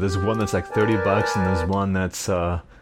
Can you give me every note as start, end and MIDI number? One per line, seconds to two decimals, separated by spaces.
0.06 0.68 67
0.71 1.64 70
0.71 1.64 71
0.71 1.64 74
0.71 1.64 80
0.71 1.64 81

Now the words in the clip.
There's one that's like thirty bucks, and there's one that's uh,